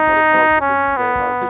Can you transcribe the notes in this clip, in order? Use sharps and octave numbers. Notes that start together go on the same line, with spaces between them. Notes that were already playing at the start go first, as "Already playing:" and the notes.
Already playing: D#4
C#4
B3